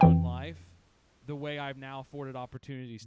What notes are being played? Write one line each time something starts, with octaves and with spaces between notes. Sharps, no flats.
F2 E3 G5